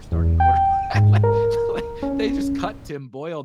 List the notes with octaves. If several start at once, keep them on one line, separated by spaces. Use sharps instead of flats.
E2
G5
G#2
A#4
C#4